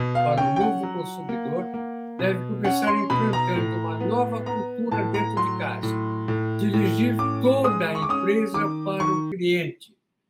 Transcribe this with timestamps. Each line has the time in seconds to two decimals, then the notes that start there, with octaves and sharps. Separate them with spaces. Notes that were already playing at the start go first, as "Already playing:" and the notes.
Already playing: B2
0.15 F5
0.37 C#4 G5
0.56 G5
0.61 F#5
0.83 F#3
1.29 A#3
1.74 A#3
2.19 B2
2.64 C#4 F#5
2.87 C6
3.10 B2 B5
3.33 A#5
3.55 A2
4.00 B3
4.46 B3 A#5
4.91 A2 A5
5.14 A#5
5.37 F#3 C6
5.83 A2
6.28 A2
6.73 A2
7.19 C#4 D6
7.64 G#3 D#6
7.95 C#6
8.02 D6
8.09 C#4 D#6
8.54 D#3 D6
9.00 D#3 C#6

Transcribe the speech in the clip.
para o novo consumidor deve começar implantando uma nova cultura dentro de casa. Dirigir toda a empresa para o cliente.